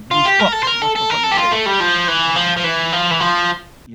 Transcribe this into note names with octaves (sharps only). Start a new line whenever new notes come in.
F4
G4
A#4
A4
C5
A#4
A4
A4
A#4
A4
G4
F4
A3
G3
F3
E3
F3
F3
E3
F3
E3
F3